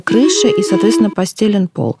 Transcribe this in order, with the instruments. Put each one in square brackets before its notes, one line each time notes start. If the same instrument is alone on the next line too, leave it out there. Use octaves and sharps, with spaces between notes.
[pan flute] E4
F#4
G#4
E4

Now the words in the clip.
крыша и, соответственно, постелен пол.